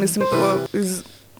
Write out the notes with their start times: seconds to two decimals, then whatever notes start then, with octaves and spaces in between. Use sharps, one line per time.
0.20 C5
0.31 C3 E3 G3 B4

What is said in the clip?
mislim, iz,